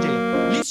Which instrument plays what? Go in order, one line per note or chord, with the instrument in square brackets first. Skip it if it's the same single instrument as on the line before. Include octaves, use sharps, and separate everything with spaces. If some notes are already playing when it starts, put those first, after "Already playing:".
Already playing: [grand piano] F#3 [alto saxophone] A#3
[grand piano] C#4 F4 C5 D#5